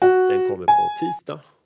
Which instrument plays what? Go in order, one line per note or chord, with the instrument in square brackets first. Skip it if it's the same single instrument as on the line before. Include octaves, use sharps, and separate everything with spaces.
[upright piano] F#4
G#5